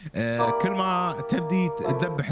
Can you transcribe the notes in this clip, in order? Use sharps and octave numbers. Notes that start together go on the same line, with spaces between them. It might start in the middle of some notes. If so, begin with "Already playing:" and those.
A#3 E4 G4 D5
F3 A3 E4